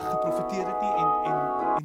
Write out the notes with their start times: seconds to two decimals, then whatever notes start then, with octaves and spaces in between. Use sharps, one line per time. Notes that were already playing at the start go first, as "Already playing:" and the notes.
Already playing: C#4 D#4 F#4 A4 B4 C#5 D#5
0.25 B3 E4 A4 C#5
0.58 D#4 G#4 B4
0.92 D#4 A4 D#5
1.25 C#4 F#4 C#5 E5
1.59 G#3 C#4 E4 B4